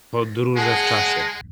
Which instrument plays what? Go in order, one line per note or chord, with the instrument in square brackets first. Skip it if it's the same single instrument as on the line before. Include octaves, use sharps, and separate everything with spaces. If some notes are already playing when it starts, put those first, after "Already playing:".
[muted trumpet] G#3 [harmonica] G#4 F#5 A5